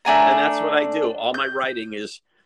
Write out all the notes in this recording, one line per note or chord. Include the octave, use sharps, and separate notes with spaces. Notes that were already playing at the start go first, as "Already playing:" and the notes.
A3 D4 G#5 A#5
G6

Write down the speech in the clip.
and that's what I do. All my writing is,